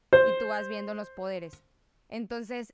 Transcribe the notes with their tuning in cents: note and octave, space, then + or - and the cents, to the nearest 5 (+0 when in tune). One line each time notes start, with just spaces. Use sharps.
C5 +5